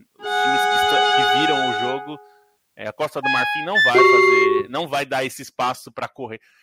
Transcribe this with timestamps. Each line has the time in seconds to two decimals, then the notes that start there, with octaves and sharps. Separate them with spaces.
0.24 G#4 F#5
3.23 G#5
3.75 A6
3.95 F#4 G4 C#6 C7